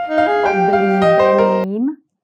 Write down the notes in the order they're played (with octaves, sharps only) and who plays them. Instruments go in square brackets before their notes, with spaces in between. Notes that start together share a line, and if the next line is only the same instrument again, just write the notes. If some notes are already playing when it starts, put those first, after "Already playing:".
Already playing: [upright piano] F5
[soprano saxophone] D#4
[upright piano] F5
[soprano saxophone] G#4
[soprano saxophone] G4 [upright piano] G5
[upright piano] F5
D#5
C5
A#4